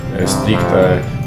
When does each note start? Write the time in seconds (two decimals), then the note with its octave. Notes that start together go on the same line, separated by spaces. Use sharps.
0.21 G2 C3
0.50 F2 C3